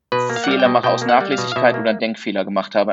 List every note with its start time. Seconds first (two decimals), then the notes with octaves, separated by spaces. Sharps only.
0.12 B2 B4
0.30 A#3
0.36 F5
0.44 F#5
0.48 G3 F5
0.60 G5
0.65 B2
0.83 B2 G5
1.02 A#3
1.09 F#5
1.21 G3
1.32 F5
1.38 B2
1.52 F5
1.56 B2 E5
1.74 A#3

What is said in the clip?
Fehler mache aus Nachlässigkeit oder einen Denkfehler gemacht habe.